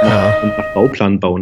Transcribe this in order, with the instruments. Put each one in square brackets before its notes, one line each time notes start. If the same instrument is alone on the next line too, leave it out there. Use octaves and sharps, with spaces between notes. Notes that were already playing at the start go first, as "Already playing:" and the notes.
Already playing: [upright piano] D#5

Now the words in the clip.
Nach, ja. Und nach Bauplan bauen.